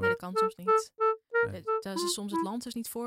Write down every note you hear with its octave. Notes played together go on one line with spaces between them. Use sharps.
A#4
A4
A4
A4
A#4
A4
E4
F4
E4